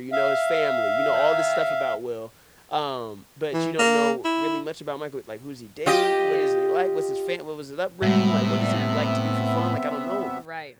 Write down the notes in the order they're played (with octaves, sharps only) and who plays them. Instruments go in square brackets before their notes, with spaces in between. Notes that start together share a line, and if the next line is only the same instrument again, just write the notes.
[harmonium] E5 F5
[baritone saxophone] E3
A#3
E4
[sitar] F4 G4 D#5
[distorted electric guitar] A2 [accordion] C3 B3 E5 [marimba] G3 G#3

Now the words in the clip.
You know his family. You know all this stuff about Will. Um, but you don't know really much about Michael. Like who's he date? What is Yeah. he like? What's his fam? What was his upbringing? Like what does he like to do for fun? Like I don't know. Right.